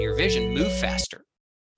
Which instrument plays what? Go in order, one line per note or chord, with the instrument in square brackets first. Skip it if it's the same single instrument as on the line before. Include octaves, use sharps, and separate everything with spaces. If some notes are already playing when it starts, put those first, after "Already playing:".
Already playing: [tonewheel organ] B1 A2 [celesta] A4 B4
[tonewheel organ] F#3 [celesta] A4
[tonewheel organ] B1 [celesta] C#5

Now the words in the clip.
your vision move faster